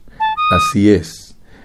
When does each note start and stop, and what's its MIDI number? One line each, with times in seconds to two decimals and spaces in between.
0.20 0.33 81
0.37 0.69 87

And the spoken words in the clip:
así es,